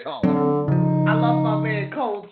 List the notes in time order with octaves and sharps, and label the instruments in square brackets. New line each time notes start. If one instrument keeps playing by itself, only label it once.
[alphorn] D3 [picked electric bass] F#3 C4
[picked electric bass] C#3 F3 [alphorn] D#4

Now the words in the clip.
taller. I love my man Cold